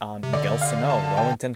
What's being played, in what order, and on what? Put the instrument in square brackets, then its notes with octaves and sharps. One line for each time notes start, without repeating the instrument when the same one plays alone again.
[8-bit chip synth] C3
[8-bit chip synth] D3 [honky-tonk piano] D5
[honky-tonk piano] F5
A5
G5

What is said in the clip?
Um, Miguel Sano, Welington